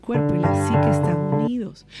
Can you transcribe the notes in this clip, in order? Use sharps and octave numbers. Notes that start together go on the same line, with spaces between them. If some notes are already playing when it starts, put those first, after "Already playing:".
D3
G2
D3
D3
D3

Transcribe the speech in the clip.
cuerpo y la psique están unidos,